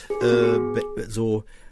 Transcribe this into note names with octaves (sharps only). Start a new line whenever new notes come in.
G#4
F#4
B3
G#4